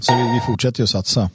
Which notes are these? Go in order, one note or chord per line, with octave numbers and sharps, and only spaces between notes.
A#5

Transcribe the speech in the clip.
Så vi, vi fortsätter ju att satsa.